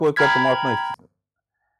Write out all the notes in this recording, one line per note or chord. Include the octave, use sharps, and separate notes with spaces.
G5 A#5 B5 F6 G#6 B6